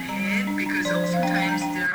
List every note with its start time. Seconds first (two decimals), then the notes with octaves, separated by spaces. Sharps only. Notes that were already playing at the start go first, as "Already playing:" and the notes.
Already playing: C4
0.09 G3 A#5
0.27 G3
0.47 D4
0.66 D4
0.85 F3 D5
0.95 C5
1.04 F3
1.14 F5
1.23 D4 G5
1.36 G5
1.42 D4
1.49 A#5
1.62 D4 G5